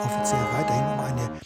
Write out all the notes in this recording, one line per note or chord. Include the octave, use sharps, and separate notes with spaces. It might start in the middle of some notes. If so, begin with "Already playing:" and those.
Already playing: G#3
D#2
D#2 G#4
G#3
D#2
D#2
D#2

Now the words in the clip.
offiziell weiterhin um um eine